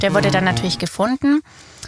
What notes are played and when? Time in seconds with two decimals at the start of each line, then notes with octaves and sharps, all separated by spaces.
0.09 D#3
0.19 C#3
0.50 A#2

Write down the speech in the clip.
Der wurde dann natürlich gefunden.